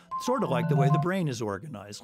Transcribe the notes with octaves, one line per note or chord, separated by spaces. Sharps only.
C6
A5
E3
D3
F5
C6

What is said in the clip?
sort of like the way the brain is organized.